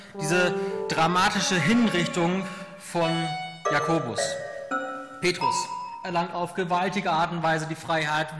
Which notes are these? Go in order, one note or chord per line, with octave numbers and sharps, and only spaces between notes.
G3
A4
C#4 D5
F#5
A#4 D5 D#5 F5 D6
C#5 D5 E5 F5
C#4 C5 E6
A#5 B5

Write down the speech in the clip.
diese dramatische Hinrichtung von Jakobus. Petrus erlangt auf gewaltige Art und Weise die Freiheit.